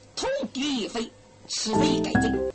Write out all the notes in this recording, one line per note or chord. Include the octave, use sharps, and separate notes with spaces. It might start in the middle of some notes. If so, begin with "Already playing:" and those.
A#1 A3 D#4 G4 A5
C2 C4 F#5 G#6
G4 C5